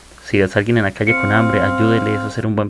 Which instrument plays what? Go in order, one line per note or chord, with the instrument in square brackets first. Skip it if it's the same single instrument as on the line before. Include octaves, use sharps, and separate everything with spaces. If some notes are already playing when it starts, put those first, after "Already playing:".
[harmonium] C4 F5 [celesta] C#7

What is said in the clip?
Si ves a alguien en la calle con hambre, ayúdele, eso es ser un buen